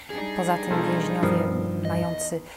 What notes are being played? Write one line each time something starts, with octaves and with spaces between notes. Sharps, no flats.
G3 D4 D#4 G#4
B1 F3 A4
G2 B2 D#3 F3
E2 D#5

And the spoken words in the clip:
Poza tym więźniowie mający